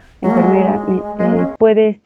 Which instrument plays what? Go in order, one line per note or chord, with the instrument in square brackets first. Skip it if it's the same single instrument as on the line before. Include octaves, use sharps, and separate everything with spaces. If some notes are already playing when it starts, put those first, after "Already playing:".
[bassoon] F#3 [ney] G#3
[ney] A#3
G#3
[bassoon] G#3 [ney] A#3
[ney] C#4